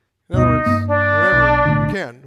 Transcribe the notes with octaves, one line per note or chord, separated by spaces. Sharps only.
D2 G2 B2 D#4
G2 A#3
D4
B1
B1 A2 D3